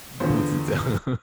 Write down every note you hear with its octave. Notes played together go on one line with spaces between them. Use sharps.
E2 D3 F3 C5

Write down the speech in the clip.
不止这样，